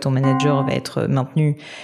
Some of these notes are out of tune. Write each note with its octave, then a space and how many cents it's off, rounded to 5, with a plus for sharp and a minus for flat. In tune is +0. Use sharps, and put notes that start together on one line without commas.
C4 +10 G5 +0 C6 -10